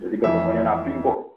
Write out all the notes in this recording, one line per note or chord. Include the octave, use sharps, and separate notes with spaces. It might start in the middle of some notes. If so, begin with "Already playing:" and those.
F2 E3 E5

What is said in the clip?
Jadi ketemunya Nabi kok